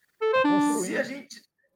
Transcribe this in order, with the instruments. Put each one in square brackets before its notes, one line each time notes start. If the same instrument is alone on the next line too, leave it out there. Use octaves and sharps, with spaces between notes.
[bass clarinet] A4
C5
D4